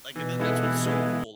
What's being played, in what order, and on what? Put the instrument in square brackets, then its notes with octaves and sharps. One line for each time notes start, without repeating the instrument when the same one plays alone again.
[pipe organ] B2 [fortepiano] E3
[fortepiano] G#3 B3 E4 A4
E3
G#3 B3 E4 A4